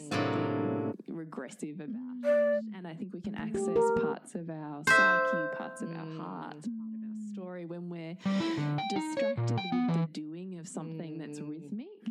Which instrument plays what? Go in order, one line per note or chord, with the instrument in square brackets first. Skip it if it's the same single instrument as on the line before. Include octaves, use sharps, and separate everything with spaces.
[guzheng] A2 C3 F#3 A#3 D4
[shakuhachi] D5
[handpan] G#3
A3
G4
A#4
A#3
[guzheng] C5 E5
[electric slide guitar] G3
E4
D3
G5
D#4
C#5
A#2
G5
B3
E3